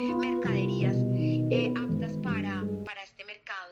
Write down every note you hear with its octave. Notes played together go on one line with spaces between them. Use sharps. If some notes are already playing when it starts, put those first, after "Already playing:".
Already playing: B3
F4
C2
B2
D#3
B3
G#1
G2
G#3